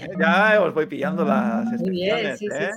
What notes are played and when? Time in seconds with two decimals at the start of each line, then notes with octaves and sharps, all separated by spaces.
0.15 F#3
0.20 G3
1.03 F#3
1.14 G3
1.25 G#3
1.30 A#3
1.35 A3
1.45 A3
1.56 A#3
1.67 A#3